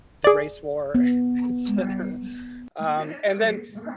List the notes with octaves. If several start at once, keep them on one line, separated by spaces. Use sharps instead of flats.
G#4 D5
B3